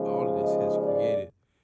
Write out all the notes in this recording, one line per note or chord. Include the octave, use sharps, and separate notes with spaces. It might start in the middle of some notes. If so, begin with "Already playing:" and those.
Already playing: D#2 C#3 F3 G#3
D#5
D5